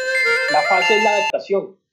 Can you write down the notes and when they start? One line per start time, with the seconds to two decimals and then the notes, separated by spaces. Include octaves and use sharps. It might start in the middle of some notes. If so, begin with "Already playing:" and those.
Already playing: C5 A6
0.15 C7
0.24 A#4
0.37 C5
0.48 D5 A6
0.65 F5
0.81 A5 F7
0.99 A5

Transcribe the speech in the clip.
la fase es la adaptación,